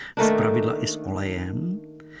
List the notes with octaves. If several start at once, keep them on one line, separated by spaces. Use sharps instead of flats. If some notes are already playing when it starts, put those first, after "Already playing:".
D#3 A3 A#3 D4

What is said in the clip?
z pravidla i s olejem,